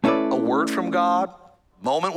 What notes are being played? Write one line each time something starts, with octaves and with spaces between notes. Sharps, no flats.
A3 C#4 E4 A4 B4 D5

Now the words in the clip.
a word from God, moment